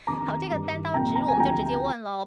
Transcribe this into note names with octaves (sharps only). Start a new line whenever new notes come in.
F2 C3 D#3 A#5 D6
G2 D#3
C2 A#2 F3 G5 A#5
A#5
G#5
D2 C3 F3 G5 A#5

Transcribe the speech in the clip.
好，这个单刀直入，我们就直接问喽。